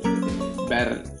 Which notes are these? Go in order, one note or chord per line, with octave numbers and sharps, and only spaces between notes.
F#3 A#3 C#4 A#4 A#5
C5 C6
C#5 C#6
C5 C6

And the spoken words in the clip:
ver